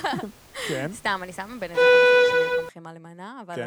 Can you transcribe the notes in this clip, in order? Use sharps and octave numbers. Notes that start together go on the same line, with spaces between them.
B4